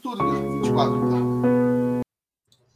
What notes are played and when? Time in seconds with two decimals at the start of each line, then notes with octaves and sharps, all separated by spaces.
0.20 C#2 C#6
0.61 B2 G#3
1.02 B2
1.43 B3